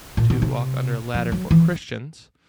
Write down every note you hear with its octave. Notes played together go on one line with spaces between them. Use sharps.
A#2
B2
C3
F3
F#3
E3